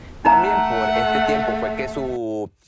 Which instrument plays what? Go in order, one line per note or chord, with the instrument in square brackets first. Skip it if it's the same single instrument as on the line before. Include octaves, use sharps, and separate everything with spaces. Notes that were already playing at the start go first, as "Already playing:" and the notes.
[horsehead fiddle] A3 [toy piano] D#4 A#5 [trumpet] F#5